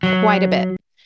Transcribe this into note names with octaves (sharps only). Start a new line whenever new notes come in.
F#3